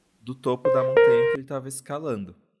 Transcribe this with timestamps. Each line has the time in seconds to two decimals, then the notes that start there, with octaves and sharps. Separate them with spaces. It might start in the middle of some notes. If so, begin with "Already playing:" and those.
0.65 C5
0.97 A#4